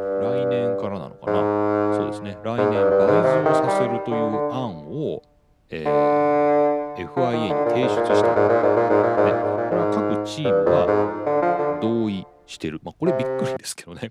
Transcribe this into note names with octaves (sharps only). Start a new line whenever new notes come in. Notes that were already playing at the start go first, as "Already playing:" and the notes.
Already playing: G2
G#2
G#2
G2
G2
G#2
C3
D#3
G3
D3
D3
D3
F3
D#3
D3
A#2
G#2
A#2
G#2
A#2
G#2
A#2
G#2
A#2
G#2
A#2
G#2
A#2
G#2
A#2
G#2
G2
F2
G#2
D3
F3
D3
C3